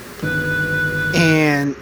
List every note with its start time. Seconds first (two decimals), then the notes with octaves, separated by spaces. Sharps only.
0.22 G1 D#3 D4 B4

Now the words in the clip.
And